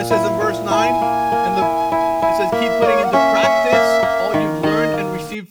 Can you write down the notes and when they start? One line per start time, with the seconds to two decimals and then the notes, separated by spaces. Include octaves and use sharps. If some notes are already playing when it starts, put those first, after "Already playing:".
Already playing: A#2
0.11 E4
0.41 A#2
0.71 E4 A#5
0.74 G#5
1.02 A#3
1.32 A#3
1.62 E4
1.92 E4
2.22 E4
2.52 A#3 E5
2.82 A#3 C#5 D#5
3.04 F#5
3.12 C#4 E5
3.43 C#4
3.72 A#3
4.03 A#3
4.34 D#3
4.63 D#3 D#5
4.93 A#3